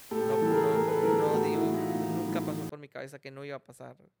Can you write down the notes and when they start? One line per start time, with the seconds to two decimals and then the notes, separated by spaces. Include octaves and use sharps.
0.11 A2 G4 A4
0.32 G4 A4
0.42 E3 A4
0.52 G#4 A#4
0.72 A2 G#4 A#4
0.87 A4 B4
1.03 E3 G#4 A#4
1.18 G4 A4
1.34 A2 F#4 G#4
1.54 E4 F#4
1.64 E3
1.74 D#4 F4
1.95 A2
2.26 E3